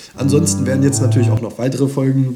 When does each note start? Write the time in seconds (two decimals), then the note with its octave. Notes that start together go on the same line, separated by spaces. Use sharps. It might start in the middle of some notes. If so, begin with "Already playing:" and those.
0.15 G2
0.88 A2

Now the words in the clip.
Ansonsten werden jetzt natürlich auch noch weitere Folgen.